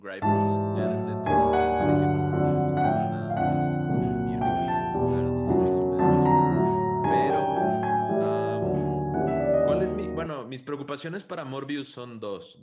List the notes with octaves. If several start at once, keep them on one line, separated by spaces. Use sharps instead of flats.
G#2 E3 G3 A5
A2 F#3
D#2 D#3 G3 G#5
F#5
G2 D3 F#3
F2 D3 F#3
F#5
A2 F3 G5
F5
F2 D3 F3 F#5
C2 A#2 F#3
F2 C3 F3 G5
A5
E2 B2 G3
F#2 C#3 F#3
F2 D3 F#3 A5
A#5
A2 F#3
F#2 D#3 G3 G#5
G5
A2 F#3 G5
G#5
A2 E3 G3
D#2 D3 F#3
D#2 C#3 E3 G3 F#5
E5
D5
D#5
D#2 D#3 F#3